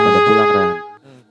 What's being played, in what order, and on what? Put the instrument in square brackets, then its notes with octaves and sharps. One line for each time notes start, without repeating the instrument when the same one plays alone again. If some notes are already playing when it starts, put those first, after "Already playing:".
Already playing: [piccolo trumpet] G#4